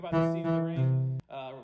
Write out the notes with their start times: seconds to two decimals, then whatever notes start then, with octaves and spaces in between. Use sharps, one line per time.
0.12 E3
0.44 E3
0.76 C3